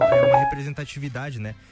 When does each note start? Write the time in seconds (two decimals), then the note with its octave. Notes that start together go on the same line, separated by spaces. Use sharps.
0.01 E5
0.12 C#5
0.23 C#5
0.34 G#5